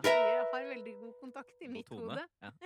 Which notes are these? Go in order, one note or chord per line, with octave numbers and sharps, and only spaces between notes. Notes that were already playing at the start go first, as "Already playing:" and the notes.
A#4 B4 E5 A#5